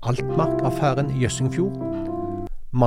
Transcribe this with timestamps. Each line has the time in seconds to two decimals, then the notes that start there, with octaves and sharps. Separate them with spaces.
0.18 C2 G4
0.29 F4
0.41 E4
0.53 F4
0.59 F3
0.99 C2
1.39 C3
1.81 G2 E4
2.07 F4
2.21 G2